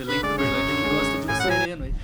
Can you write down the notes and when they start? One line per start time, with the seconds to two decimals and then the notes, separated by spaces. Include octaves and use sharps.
0.08 D3 B4
0.23 G#3 D5
0.38 F#2 C#5
0.54 F#2
0.69 D3
0.84 G#3
0.99 F#2
1.14 F#2
1.29 A2 G#5
1.40 F#3 F#5
1.50 G#5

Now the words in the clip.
elenco do Berlândia que gosta de um sereno aí.